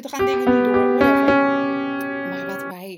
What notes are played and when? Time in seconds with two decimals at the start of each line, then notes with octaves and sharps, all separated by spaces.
0.19 G4
0.47 B3
0.74 G4
1.01 C#4
1.28 C#4